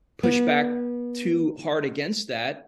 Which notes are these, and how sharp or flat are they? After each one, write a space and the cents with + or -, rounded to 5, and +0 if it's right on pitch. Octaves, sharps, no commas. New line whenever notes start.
B3 -30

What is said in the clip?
push back too hard against that.